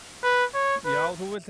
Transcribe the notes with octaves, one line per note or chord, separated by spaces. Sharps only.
B4
C#5
B4